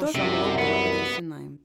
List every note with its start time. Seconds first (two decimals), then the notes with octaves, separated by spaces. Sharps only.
0.15 C2 F#2 C3
0.59 B3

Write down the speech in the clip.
слово «шамлоп», была потрясена им.